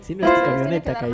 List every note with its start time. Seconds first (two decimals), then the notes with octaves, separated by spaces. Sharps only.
0.23 E4 F4 C5